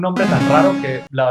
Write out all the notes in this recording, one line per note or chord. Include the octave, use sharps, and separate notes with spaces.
B3
G#3
F3
C#3
C#4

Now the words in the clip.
nombre tan raro que la